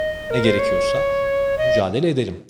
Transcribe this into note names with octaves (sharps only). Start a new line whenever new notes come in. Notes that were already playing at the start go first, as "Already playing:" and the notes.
Already playing: D#5
A#4
C5
C#5
D#5